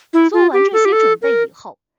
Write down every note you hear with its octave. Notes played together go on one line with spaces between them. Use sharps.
E4
F4
G4
A4
G4
A4
A#4